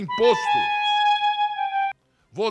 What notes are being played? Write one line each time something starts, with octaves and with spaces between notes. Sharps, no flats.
B5
A5
G#5
G5
G5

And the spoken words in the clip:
imposto. Vou